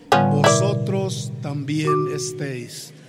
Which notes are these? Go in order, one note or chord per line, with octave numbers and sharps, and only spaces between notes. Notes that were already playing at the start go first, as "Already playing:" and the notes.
A2 D3 F3 G3 B3 C#4
B2 E4 A#4 D5
F#4 D6